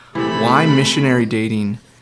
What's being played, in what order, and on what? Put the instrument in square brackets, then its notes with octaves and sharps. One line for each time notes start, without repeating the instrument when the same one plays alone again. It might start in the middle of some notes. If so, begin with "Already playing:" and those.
[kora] C3 E3 [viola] A3 B5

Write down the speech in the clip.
why missionary dating